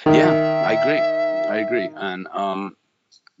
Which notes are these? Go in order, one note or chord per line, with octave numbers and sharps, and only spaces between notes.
D#3 E5